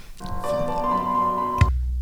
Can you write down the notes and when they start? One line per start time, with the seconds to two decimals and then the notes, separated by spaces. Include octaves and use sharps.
0.20 F#1
0.44 B3 D5
0.68 B3 A5
0.84 C6
0.91 F#2 B5
1.15 F#2 C6
1.38 F#1 B5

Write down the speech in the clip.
Formidable.